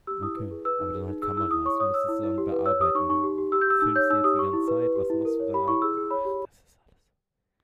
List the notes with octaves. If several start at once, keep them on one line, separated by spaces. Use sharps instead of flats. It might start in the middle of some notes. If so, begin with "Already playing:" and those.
G4 E6
E4 D#6
B4
G#4
B4 E6
D#4
G#4
D#4
G#4 E6
E4 E6
E4 D#6
C#5 C#6
C#5 D#6
C#5 E6
E4
E4
G4
B4
C#5 E6
G4 D#6
D#4 C#6
D#4 C#6
G4
G4
G4 E6
G6
G4 E6
D#4 E6
C#5 G6
D#4 E6
G4 D#6
G4 C#6
E4
B4
B4
G4
E4
A#4
C#5
G4 B5
E4 C#6
G#4 E6
G#4
C#5 B5
G4